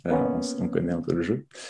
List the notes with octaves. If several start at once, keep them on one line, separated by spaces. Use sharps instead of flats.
A#3 B3 C#4